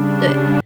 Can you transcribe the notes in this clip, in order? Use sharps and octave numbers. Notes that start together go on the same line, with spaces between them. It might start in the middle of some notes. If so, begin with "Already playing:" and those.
Already playing: C#3 G3 D4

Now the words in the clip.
对，